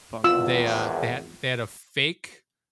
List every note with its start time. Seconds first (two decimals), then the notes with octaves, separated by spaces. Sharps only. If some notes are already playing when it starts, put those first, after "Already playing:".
0.24 G#1 E2 F4 E6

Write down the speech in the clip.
Fuck They yes. uh they had they had a fake